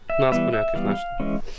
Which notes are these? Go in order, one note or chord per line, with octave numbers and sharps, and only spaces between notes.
E5
E3 G3 B3 E5
E5
E3 G3 B3 F5
E3 G#3 C#4